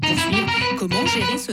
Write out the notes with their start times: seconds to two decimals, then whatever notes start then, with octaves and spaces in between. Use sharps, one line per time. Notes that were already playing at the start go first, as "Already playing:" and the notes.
0.03 D#4
0.18 E4
0.33 G4
0.48 A#4
0.61 B4
0.92 B4
1.06 A#4
1.21 B4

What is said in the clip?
poursuivre. Comment ce